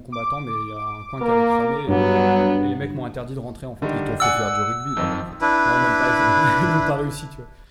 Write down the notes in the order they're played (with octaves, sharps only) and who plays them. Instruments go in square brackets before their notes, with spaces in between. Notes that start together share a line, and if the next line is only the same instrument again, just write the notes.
[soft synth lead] D6
[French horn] A#3 [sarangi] A#4
[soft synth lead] G2 [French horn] F#3 [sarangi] B3
[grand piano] D3 D#3 G3
[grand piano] D5 F#5 G#5 [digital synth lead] E6
[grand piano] F2 D#3 F3
[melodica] D4 E4 B4